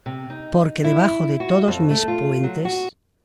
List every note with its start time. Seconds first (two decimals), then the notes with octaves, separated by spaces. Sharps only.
0.06 C3
0.30 D#4
0.84 E4
1.40 F#4
1.68 F2
1.90 A3
2.08 F4
2.43 F#3
2.65 F#4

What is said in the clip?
porque debajo de todos mis puentes